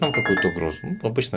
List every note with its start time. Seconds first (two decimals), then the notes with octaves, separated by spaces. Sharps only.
0.02 F7
0.14 C7
0.25 G#6
0.37 A6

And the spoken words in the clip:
нам какую-то угрозу? Ну, обычно